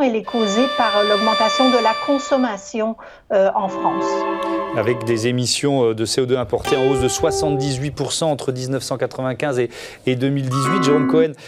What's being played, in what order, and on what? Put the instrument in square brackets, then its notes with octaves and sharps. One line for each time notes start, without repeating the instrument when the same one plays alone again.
[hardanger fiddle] D5 D6
[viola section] G3 E4 C#5 A5 C6
[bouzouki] G4 G5
[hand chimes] C#6 D#6 E6
A3 C4 F#4 C6 B6
A#3 C4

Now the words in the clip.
elle est causée par l'augmentation de la consommation en France avec des émissions euh, de CO2 importées en hausse de 78% entre 1995 et, 2018. Jérôme Cohen,